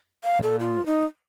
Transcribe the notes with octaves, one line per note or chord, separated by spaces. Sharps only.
F5
A4
F4
D#4